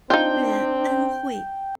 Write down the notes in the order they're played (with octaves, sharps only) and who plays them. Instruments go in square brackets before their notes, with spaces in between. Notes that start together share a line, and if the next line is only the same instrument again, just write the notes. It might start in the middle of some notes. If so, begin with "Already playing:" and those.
[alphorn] C4 [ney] D4 [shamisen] D#4 F4 [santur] G5